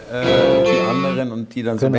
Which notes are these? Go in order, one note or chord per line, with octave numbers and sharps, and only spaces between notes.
C2 A#2 C#3 F3 E5
F#3 A4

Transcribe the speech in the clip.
äh, die anderen und die dann so Genau.